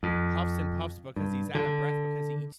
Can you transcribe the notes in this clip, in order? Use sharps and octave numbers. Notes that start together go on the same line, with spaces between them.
F2
G2
D3